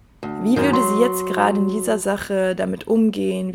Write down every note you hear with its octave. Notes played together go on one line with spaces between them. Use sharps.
D2
F#2 D#3
F#3 C6